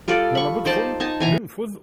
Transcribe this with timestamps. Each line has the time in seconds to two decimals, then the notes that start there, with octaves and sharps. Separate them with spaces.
0.08 G3 F4 A4 D5
0.35 B5 C#6
0.65 D#4 C5 D5 A5
1.00 D#4 G#5 A5
1.20 E3 G#5 A#5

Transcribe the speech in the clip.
لما بدخل بينفذ